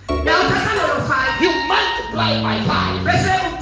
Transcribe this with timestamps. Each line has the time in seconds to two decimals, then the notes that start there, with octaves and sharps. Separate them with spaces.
0.09 D2 A#4 E5 C#6
0.26 A4 C5 D5 D#5 F#5 G5
0.41 C#4 A4
0.58 E6 F#6 C#7
0.76 B4 B5 C6 F6 G#6 A#6
1.26 A#5
2.11 A2
2.67 F#2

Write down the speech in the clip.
now five you multiply by five.